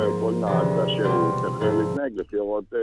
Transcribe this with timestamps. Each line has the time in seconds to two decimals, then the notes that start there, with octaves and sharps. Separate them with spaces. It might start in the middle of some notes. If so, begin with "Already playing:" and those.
Already playing: G#2 F3 A#3
0.46 D2 C3 E3
1.04 B2 G3 C4 F4
1.61 G#2 F3 A3